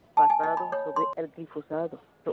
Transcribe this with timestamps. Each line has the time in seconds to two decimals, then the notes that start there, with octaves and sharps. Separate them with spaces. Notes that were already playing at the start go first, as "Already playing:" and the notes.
0.17 A5
0.30 G#5
0.44 D#5
0.57 B5
0.72 C#5
0.96 C6